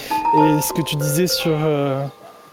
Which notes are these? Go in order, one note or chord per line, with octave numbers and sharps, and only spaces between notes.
D#4 A5
A#5
C5 A5
F#4
C5
C5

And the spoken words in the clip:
Et ce que tu disais sur euh,